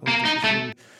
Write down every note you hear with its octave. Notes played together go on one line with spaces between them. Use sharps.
A#3
D#4
A3